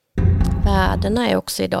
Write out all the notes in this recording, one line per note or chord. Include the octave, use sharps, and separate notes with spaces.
F2
F2
E2
F2